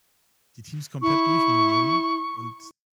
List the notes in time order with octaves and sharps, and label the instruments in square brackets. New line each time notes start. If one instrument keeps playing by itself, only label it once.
[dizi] E4 [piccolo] C#6